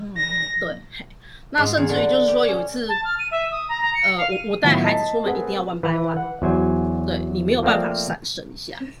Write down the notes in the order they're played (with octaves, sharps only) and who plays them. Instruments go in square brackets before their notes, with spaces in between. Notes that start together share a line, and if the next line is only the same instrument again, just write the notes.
[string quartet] A#6
[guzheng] G#2
E2
D3
G4
C#4
[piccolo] A5
F6
D#7
E5
D#6
A#5
A#5
C#7
F5
D#7
[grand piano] A2 D#3 F#3 B3 E4 F4
D#5 A5 A#5 A6 B6 C7
A3 C4 G#4 A#4 B4 F#5
[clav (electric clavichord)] E3 B4
F#5
E2 F#3 C5 G#5
F3 A3 A#3 C4 D5 F5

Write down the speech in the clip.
嗯嗯，对。那甚至于就是说，有一次，呃，我我带孩子出门一定要 one by one。对，你没有办法闪神一下，